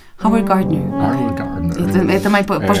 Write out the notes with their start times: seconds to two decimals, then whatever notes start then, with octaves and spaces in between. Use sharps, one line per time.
0.21 G3
0.60 F#1
0.93 C#4
1.81 G2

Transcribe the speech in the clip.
Howard Gardner. Howard Gardner. É, é também para, para os é.